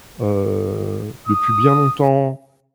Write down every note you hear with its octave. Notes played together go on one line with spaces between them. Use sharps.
D#6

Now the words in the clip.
depuis bien longtemps